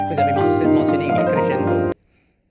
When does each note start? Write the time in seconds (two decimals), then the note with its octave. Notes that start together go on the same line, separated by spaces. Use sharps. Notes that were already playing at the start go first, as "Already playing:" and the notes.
Already playing: G2 G5
0.17 G2 F5
0.36 G4
0.40 D#3 F4
0.65 D#3 D#4
0.79 D#4
0.88 G2 F4
1.09 F3 F5
1.18 D#5
1.27 C5
1.36 F3 A#4
1.52 G4
1.59 G2
1.67 F4